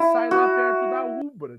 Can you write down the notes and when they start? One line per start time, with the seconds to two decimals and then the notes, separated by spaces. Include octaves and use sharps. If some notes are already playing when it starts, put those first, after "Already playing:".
Already playing: E4
0.31 F#4